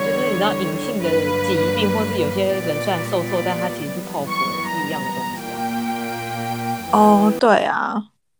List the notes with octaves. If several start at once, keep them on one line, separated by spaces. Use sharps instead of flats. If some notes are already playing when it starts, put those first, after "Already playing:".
Already playing: E2 D3 G3 C#5
G2 D3 F#3 A#3 B4
A#2 G3 B3 D5
D5
F#2 E3 G3 B3
C#6
A#5
A#2 A#3 G5
F#2 E3 B3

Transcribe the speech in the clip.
就是你知道隐性的疾病，或是有些人虽然瘦瘦，但他其实是泡芙人，是一样的东西啊。哦，对啊。